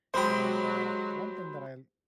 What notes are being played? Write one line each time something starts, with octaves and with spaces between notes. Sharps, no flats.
F#3 G#3 G4 C5 B5 C6